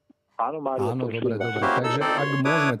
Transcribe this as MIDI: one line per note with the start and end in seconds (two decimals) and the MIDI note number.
1.40 1.62 78
1.62 1.78 58
1.62 1.78 61
1.62 1.78 64
1.62 1.78 66
1.62 1.78 67
1.62 1.78 72
1.84 1.96 63
1.84 1.96 69
1.84 1.96 88
2.01 2.18 60
2.01 2.18 63
2.01 2.18 69
2.01 2.18 72
2.01 2.18 74
2.18 2.40 73
2.18 2.40 84
2.45 2.70 62
2.45 2.70 64
2.45 2.70 71
2.45 2.70 73
2.45 2.70 86
2.45 2.70 87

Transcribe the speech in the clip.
Áno, Mário, Áno, dobre, dobre. Takže ak môžeme